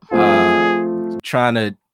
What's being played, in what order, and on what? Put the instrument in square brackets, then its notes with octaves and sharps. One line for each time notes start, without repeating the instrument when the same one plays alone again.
[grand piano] F3 A3 C4 F4 [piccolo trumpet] G#4